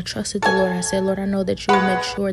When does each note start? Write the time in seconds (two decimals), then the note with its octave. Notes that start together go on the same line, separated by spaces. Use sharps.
0.42 A4 G#5
1.69 G#3 B3 F#5 B5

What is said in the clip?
trusted the Lord. I said, Lord, I know that you will make sure